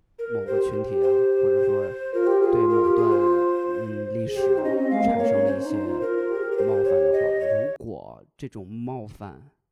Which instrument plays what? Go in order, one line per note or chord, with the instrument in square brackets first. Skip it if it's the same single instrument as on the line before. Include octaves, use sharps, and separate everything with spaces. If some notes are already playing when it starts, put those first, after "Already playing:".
[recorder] A#4
[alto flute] G4 [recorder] C5
[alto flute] G4
[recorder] C5
[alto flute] F4 [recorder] A#4
[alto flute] G4
[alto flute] F4 [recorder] G#4
[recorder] A#4
G4
G#4
C5
[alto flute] G#4
[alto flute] G4 [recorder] C5
[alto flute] G4
D#4
[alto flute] C#4 [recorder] D#5
[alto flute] C4
[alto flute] G#3 [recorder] F5
[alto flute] C4
A#3
[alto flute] A#3 [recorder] C#5
[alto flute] C#4
[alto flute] C#4 [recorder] C5
[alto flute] C#4
D#4
F4
[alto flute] F4 [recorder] A#4
[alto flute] F4
G4
G#4
G4
[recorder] A#4
C5
C#5
D#5
C#5